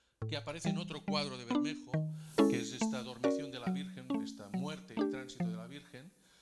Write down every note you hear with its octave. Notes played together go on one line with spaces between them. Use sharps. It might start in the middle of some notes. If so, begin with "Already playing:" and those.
A2
E3 G3
G3
B3 D4
D#3
G#3 C#4 E4 A4
A3
C#4 F#4 A#4 D5
F#3
A3 C#4
F#3
A3 D4 G4
F3